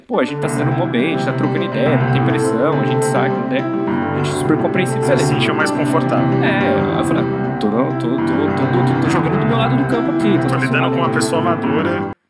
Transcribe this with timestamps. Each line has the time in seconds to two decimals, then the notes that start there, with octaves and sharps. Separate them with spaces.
0.13 D4
0.28 D3
0.43 C2
0.56 C3
0.71 E4
0.85 E3
0.99 G3
1.14 C3
1.29 C3
1.43 G3
1.57 C4
1.72 C3
1.86 C2
2.00 C3
2.15 A2
2.29 A3
2.44 C4
2.59 D3
2.72 C3
2.87 A3
3.01 C3
3.16 G3
3.30 C4
3.44 C3
3.59 E4
3.73 G3
3.87 G2
4.02 D3
4.16 D2
4.31 C3
4.45 A2
4.59 G3
4.74 C3
4.88 A3
5.02 D2
5.17 C3
5.31 A2
5.46 G3
5.60 D4
5.75 C3
5.89 C3
6.03 E3
6.17 C3
6.32 G3
6.46 G2
6.61 G3
6.75 E2
6.89 E3
7.04 C3
7.18 G3
7.33 C2
7.47 C3
7.62 C4
7.75 C3
7.90 E4
8.04 E3
8.18 G2
8.33 G3
8.48 C2
8.62 C3
8.77 G2
8.90 E3
9.05 E2
9.20 D3
9.34 C2
9.48 C3
9.62 C2
9.77 C3
9.92 E4
10.05 E3
10.20 C2
10.35 C3
10.49 C4
10.63 C3
10.77 A3
10.92 C3
11.07 A2
11.21 A3
11.35 A2
11.50 E3
11.63 G2
11.79 G3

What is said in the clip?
Pô, a gente tá se dando mó bem, a gente tá trocando ideia, não tem pressão, a gente sai quando der. A gente super compreensível, Você se beleza. sentiu mais confortável. É, aí eu falei, ah, tô, tô, tô, tô, tô, tô jogando do meu lado do campo aqui, então Tô tá lidando suave. com uma pessoa madura